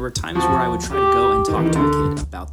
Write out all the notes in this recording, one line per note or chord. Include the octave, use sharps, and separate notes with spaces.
F3 F#4
G4
D#3
E3
D#3
D3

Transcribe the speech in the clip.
were times where I would try to go and talk to a kid about